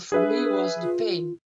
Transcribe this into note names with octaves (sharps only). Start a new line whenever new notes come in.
D4 G#4 B4 E5
F4